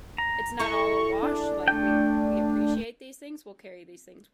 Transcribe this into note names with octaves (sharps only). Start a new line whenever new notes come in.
A#5
E4 G#4 A4 C#6
D4
A3 G5